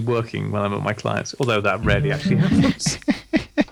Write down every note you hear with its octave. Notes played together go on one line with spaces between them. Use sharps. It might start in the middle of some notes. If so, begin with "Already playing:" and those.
D#1 B1 E2
D3
D#3 G3
F2 G#3 A#3 C#4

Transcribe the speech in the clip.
be working when I'm at my clients. Although that rarely actually happens.